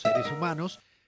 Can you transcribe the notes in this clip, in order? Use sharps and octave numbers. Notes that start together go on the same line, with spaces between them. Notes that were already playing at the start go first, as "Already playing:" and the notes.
E5
D#5
A#4